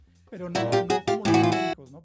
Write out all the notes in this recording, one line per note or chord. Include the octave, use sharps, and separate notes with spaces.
A#2 E4 F#4
F4 G4
F#4 G#4
F4 G4
A2 E3 G4
F#4
F4
E4 F#4